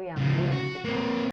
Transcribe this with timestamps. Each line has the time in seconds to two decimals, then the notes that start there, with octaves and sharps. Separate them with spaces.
0.17 C#3 F3
0.51 F#4
0.84 A#3 C4